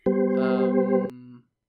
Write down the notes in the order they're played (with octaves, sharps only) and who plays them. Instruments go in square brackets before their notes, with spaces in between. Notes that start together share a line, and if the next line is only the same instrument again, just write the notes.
[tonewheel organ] G3 B3 G4 C5